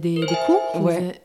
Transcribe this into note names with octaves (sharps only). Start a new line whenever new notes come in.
A#4
C5
G#5
E5